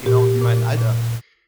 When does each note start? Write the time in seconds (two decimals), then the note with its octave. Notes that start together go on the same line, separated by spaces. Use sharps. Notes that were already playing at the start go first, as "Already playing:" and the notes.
0.06 A#2 G4
0.42 A#2
0.77 A#2